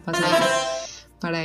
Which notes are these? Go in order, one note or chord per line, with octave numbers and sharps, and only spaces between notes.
F4
F3
E4
C4